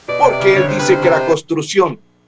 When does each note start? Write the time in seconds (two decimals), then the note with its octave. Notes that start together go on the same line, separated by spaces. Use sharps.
0.08 B2 D5
0.24 C3
0.32 D5
0.40 C#3
0.56 D3 C#5
0.68 C5
0.79 C3 B4
0.92 C5
1.03 C3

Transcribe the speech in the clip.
porque él dice que la construcción